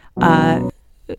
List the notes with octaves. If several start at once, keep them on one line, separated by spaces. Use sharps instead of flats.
C#2 B2 F#3 B3 D4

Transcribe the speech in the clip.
uh,